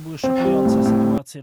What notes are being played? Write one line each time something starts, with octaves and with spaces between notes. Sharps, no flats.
C4
G3
A2
A2